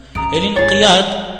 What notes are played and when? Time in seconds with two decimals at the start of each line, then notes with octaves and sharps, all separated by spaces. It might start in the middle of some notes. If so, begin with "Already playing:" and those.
0.15 F#2 A#5 D#6 D7
0.56 G1 G#4 C#5 A6